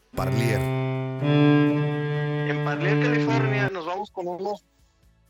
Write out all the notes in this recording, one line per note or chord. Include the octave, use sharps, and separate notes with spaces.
C3
D3
D3
D3
C3